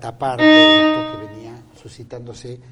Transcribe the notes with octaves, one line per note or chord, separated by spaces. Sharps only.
D#4